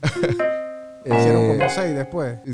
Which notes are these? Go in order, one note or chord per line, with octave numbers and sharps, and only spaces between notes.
F4
C4 D#5
G#2 C#4 C#5 E5 G#5
G#4 C5 F#5 G5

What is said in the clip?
sí. Eh, Hicieron como seis después.